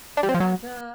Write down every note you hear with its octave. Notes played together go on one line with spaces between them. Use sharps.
D4
G3
C4
F3
F#3